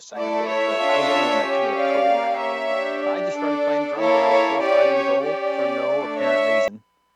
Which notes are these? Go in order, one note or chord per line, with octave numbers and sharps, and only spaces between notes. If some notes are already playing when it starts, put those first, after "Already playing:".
A3 E4 A4 D5
C#5 E5
D4 F4 A4
C#4 G4
D5 F5
A#3 C#4 G4
C#5 E5
D4 G4
D5
D4 A4
A#3 E4 A4 C#5
C#5
C#4 G4 D5
C#5
C#4 G4 D5
A3 D4 A4
C#5 E5